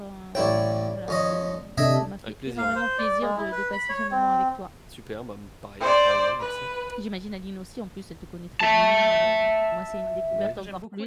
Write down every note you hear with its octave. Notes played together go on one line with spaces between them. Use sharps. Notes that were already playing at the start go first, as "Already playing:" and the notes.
A1 E4 C#5 D5 G5
F2 C#4 D#5
C3 D4 A4 D#5 E5 G#5
F5
C5
D5
G#3
E4
B4
B5
C#5
C4
C5 D5
B4
E5 A5